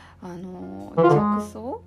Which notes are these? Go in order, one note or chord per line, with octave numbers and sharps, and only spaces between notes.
E3
F4
D3
G#3